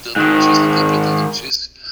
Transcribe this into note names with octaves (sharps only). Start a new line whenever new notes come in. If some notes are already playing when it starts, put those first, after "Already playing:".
G#2 D#3